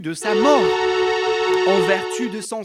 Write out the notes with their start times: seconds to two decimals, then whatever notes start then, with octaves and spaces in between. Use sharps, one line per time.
0.20 F#4 A4 A#5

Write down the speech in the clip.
de sa mort, en vertu de son